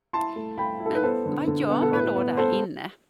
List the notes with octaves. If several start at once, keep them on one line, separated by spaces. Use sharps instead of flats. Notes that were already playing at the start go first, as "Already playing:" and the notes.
E4 A5 C6
A3
A3 G5 B5
E4
A4
B4
B3 A4 C5
D3
D3
B3
A4
A2 B4
B3
B3 A4 C5